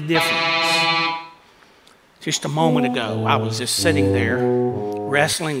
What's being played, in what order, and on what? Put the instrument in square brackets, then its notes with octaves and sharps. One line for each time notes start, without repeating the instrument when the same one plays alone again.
[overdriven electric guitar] E4 G#5
[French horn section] B3
A2
G2
B2
G#2